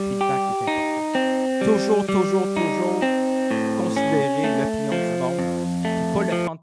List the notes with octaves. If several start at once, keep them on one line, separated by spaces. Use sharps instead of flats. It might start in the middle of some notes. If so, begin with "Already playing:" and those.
Already playing: G3
G4
D#4
C4
G3
G3
D#4
C4
A2
C#4
A3
F3
F2
A3
F3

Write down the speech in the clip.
feedback qui est important toujours, toujours, toujours considérer l'opinion du monde, puis pas le prendre